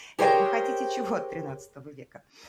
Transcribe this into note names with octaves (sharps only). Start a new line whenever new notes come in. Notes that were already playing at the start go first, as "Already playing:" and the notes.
G4 G#4 A#4 C5 C#5 G5